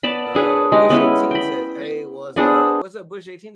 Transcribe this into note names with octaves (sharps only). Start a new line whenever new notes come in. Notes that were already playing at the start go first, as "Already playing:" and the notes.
B3 D5 A5 B5
D4 G#4 B4 C#5
G#3 D#4 G4
B3 C#4 E4 B4
G5 B5
B3 D4 G#4 C5